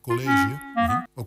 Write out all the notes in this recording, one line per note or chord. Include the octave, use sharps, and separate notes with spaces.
F4
C#4
A#3
B3